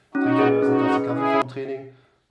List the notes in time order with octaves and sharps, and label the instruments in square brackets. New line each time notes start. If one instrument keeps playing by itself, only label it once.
[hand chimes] C#4 [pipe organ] D#4 F#4
[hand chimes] G#4 B4 D#5
[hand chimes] C#4 [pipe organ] D#4 F#4
[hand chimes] G#4 B4 D#5
[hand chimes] C#4 [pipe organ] E4 G#4